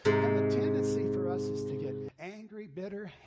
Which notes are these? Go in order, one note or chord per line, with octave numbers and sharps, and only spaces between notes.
G#2 C3 G#3